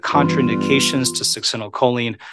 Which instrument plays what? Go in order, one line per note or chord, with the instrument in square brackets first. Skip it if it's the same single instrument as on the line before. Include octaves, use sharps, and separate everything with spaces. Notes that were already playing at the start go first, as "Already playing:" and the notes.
[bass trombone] G2 [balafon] E3 [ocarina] B3 [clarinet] F4